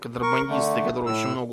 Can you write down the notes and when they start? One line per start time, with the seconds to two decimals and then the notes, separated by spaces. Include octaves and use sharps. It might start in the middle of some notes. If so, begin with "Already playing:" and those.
0.22 A#4 C#6
0.49 D3 A3
1.06 A2 E6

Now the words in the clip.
контрабандисты, которые очень много